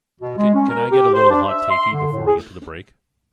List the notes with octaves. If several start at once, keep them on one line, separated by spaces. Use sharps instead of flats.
B2
G#3
C#4
A#4
G4
C5
D4
E5
C6
D3
A2
G#4